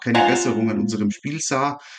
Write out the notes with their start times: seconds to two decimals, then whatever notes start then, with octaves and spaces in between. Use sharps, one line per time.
0.14 F4 C5 F#5 G#5 A#5